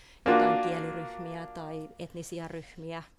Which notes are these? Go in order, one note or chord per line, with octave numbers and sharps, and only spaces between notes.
A#3 D4 F4 F#4